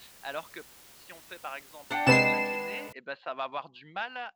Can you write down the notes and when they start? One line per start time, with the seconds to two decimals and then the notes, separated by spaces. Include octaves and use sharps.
1.91 D4 F#5 G5
2.07 C3 G#3 B4 A5 C7 E7